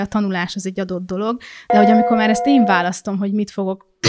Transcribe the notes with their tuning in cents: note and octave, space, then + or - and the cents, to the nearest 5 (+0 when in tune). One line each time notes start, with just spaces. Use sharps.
B4 +0 F5 +30